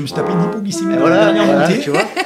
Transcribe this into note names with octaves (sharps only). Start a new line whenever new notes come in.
F2 D#3 F3 G#3
E4